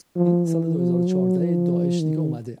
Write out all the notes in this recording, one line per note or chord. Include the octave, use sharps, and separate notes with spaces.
F3
E3
F3
F#3
F3
D#3